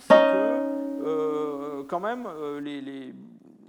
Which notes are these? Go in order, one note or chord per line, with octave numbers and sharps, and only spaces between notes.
C#4 D#4 D#5